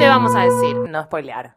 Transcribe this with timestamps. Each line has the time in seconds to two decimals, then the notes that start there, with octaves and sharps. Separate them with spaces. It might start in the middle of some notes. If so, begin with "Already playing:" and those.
Already playing: A#2 B4